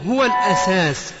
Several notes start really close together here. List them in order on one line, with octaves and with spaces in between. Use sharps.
B5 F#5 A5 C#5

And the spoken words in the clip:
هو الأساس